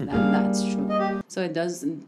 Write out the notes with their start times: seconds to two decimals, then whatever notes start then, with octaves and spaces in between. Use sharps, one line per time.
0.12 G3 A#3 D4 G#4 F5
0.89 D#5
0.99 G4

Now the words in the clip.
That that's true. So it does